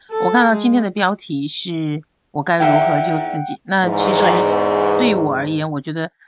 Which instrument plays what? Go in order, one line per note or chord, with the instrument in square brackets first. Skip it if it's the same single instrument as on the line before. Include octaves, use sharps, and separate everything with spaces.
[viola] A4
G#3
[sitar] E2 D#4 E5 [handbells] F#5 G5
[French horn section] E2 G#2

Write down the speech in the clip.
我看到今天的标题是我该如何救自己。那其实对于我而言，我觉得